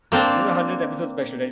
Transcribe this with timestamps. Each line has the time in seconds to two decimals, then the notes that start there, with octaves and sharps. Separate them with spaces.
0.12 A#3 C4 D4